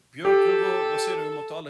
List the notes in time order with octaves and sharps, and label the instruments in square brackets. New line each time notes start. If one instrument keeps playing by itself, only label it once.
[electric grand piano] G4 [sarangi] A4